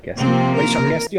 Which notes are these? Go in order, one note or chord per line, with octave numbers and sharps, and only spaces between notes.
C3 F3 A#3 C4
A#4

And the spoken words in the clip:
kesztyűt. Vagyis a Hm. kesztyű